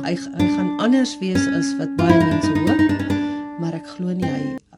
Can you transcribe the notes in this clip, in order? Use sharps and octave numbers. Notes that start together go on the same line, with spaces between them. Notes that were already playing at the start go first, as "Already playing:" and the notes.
Already playing: C#4
D4
C#4
F4
E4
D#4
D4
D#4
D#4
D#4
D#4
D4
C#4
D4
C4